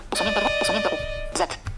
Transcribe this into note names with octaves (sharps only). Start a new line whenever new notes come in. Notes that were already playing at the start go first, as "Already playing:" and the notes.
D5 D#5